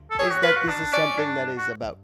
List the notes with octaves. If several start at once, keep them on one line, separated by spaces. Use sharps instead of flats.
A4
G#4 C#5
F#4
F4 B4
F#4
D4
C#4 D5
D4
F#4